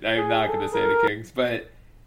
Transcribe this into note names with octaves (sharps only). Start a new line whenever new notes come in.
G#4
A4
A#4